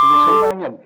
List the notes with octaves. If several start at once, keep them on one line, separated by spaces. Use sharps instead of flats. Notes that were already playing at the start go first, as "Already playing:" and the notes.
Already playing: C6 D6
D4
A4